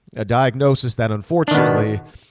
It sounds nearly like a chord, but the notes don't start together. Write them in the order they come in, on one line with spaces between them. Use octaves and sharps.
D4 D#3 B3 B2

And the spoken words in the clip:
a diagnosis that unfortunately